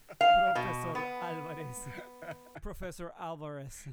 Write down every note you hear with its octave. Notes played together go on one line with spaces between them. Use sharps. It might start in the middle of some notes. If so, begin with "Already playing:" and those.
F5
B2
B3